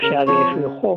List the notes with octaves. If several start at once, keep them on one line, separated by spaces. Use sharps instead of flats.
C#3 A#4
F3 C4 C#5
C#3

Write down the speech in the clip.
sea, de decir, jo,